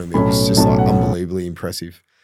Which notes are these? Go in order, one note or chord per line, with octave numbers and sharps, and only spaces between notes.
B1 A2 A3 C#4 B5
B1 A2 A3 C#4 A5
F#5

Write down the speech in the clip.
them, it was just like unbelievably impressive.